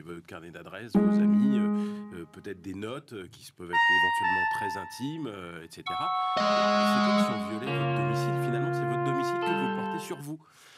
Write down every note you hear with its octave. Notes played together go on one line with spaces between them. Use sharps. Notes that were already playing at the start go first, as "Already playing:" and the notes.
G#3
A#5
A5
F#5 C#6 E6
G#3 D#5
C#3 A#3 C#4 F4
G3 A4